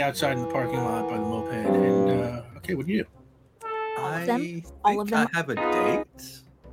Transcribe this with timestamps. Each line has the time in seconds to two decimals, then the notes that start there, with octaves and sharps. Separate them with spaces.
0.19 E3
0.74 A#4 F#5
1.65 G2 F#3 C4
3.64 A4
5.57 B3 D#4 F4 G#4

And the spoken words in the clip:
outside in the parking lot by the moped and uh okay what do you do All of them? I All of think I them? have a date.